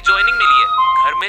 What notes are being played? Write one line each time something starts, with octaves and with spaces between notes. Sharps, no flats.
F6
F6
F6
D#6
C6